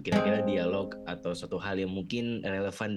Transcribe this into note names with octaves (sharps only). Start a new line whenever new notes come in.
G#3 C4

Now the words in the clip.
kira-kira dialog atau suatu hal yang mungkin relevan